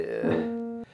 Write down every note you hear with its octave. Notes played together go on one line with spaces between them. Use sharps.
E2 A#3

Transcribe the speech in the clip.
äh,